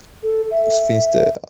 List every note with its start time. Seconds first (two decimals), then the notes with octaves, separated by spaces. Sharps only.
0.23 A4
0.51 E5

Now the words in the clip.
så finns det,